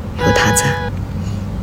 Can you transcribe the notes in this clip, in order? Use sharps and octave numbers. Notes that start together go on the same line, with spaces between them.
B4 G#5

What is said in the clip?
有他在，